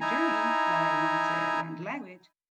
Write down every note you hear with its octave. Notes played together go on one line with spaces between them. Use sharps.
D#4 E4 G#5 A#5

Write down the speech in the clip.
journey that I went to learn the language,